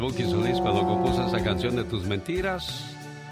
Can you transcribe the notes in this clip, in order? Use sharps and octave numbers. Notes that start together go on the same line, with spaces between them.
F3 F#3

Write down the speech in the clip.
Buki Solís cuando compuso esa canción de Tus Mentiras.